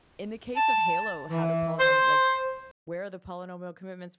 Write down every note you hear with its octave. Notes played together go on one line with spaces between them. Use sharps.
A5
E3
C5